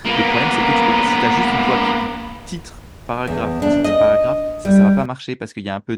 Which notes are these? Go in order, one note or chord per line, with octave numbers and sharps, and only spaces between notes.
A#3 B3
E2
D4
D#5
G3